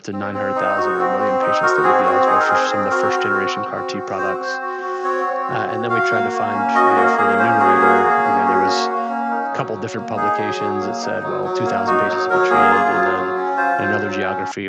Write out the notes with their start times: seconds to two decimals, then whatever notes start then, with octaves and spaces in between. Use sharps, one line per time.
0.13 C4
0.34 C4
0.56 D#4
0.77 F#4
0.99 C4
1.20 C4
1.42 D#4
1.63 F#4 A#4
1.83 C4 G#4
2.05 C4 F#4
2.26 D#4 G#4
2.40 A#4
2.48 C4 G#4
2.70 C4
2.91 F#4 A#4
3.12 F#4
3.33 C4
3.55 C4
3.76 F#4
3.98 F#4
4.18 C4 C5
4.40 C4
4.61 F#4
4.82 F#4
5.04 C4 C#5
5.26 C4
5.47 F#4
5.68 F#4
5.90 F#4 F5
6.11 A#3
6.32 A#3
6.53 C#4
6.75 F#4 D#5
6.96 A#3 F#4
7.17 A#3 G#4
7.39 C#4 C5
7.60 F#4 G#4
7.81 A#3
8.02 A#3
8.24 C#4
8.46 F#4
8.66 A#3
8.88 A#3
9.09 C#4
9.30 D#4
9.52 F#3
9.74 F#3
9.95 A#3
10.16 D#4 G#4
10.37 F#3
10.58 F#3
10.80 A#3
11.02 D#4
11.23 F#3
11.44 F#3
11.65 A#3
11.87 D#4 F#4
12.08 F#3
12.30 F#3 A#4
12.50 A#3 G#4
12.72 F4
12.93 F#3
13.16 F#3
13.36 C#4
13.57 F4 C5
13.79 F#3
14.00 F#3
14.22 C#4